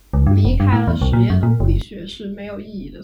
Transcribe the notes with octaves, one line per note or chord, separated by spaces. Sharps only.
C#2
G2
F1
G2
A2
E2
C2
A#2
F#2
A#2
F#1